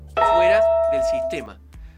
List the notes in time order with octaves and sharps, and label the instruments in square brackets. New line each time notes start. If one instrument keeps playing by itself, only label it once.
[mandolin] E5 A#5